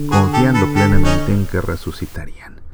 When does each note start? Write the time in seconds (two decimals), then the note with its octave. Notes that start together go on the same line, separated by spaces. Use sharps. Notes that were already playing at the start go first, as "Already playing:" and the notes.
Already playing: D3
0.12 F#4 G#4
0.33 G4 A4
0.54 A4 B4
0.76 G4 A4
1.04 C#4 D#4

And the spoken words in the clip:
confiando plenamente en que resucitarían.